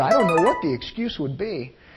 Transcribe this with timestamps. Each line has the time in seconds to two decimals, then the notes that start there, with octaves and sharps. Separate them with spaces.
0.11 E5
0.20 B5
0.29 D#6
0.37 A5
0.46 B5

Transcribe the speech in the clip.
I don't know what the excuse would be.